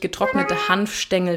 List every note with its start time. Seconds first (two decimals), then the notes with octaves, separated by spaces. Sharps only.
0.22 C5
0.33 C#4
0.45 G#4